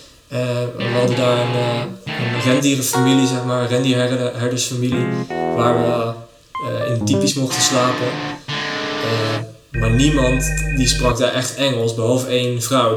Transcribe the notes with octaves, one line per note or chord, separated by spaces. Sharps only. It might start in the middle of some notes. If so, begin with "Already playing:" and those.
C#2 G3
C#3 F3
D#3 A3
F#3 A3
D4 C5
F#4 A#4
C3 F3 G#3
E2 F#4
C6
C5
D5
G#2
G3
D3 F3
D3 G#3
G1 D#3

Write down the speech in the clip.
Eh, we hadden daar een, een rendierenfamilie, zeg maar, een rendierherdersfamilie, waar we in typisch mochten slapen. Maar niemand die sprak daar echt Engels, behalve één vrouw.